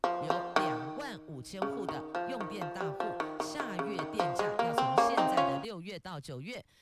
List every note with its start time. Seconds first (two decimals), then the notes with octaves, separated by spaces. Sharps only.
0.04 F3
0.30 F3
0.56 D#3
1.62 C#3
1.89 D#3
2.15 F3
2.40 D#3
2.61 F3
2.80 G3
3.00 F3
3.20 D#3
3.40 D#3
3.60 D#3
3.79 C#3
3.99 D#3
4.19 F3
4.39 G#3
4.59 A#3
4.78 C4
4.98 A#3 C#4
5.17 C4 D#4
5.37 C#4 F4